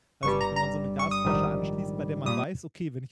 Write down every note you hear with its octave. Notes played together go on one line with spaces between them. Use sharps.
G1 G2 G3 C#6
A#5
A#5
C#6
D#6
A#1 G#2 D#3 G3
A#2 G3 D#6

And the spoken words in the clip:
weiß nicht, wenn man so eine Gasflasche anschließt, bei der man weiß, okay, wenn ich